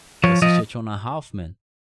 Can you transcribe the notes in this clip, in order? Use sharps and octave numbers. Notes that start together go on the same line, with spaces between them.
F3 C#5
F3 D#5